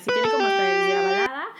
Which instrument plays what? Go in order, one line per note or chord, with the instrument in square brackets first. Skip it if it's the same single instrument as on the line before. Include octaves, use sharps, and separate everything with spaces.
[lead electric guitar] B4
A4
G4